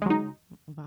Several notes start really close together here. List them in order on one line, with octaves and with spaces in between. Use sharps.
G#3 F#3 D#4